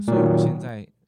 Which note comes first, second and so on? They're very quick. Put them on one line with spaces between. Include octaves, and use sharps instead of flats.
A#2 F#3 D#3